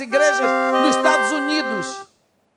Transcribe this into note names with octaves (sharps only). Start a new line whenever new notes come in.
G4 G5
C4 F5
G4 D#5
G4 C5
G4
C4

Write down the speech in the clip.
igrejas dos Estados Unidos